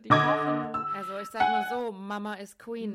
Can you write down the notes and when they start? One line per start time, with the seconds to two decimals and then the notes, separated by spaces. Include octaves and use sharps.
0.10 D3 D#5 D6 G#6
0.74 E6
1.40 F#5 G#5